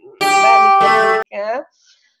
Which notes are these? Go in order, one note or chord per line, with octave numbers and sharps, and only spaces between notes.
G4
A3